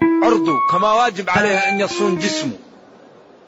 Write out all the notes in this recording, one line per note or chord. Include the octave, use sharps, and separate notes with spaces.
E4
C#6
G#3
G5
F4
D#4